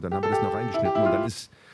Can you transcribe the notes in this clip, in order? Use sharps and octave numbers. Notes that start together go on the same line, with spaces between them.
G4
A4
G4
E4
G4
E4
F4